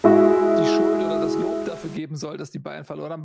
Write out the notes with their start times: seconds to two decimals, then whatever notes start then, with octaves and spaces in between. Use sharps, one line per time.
0.04 G#3 E4 F#4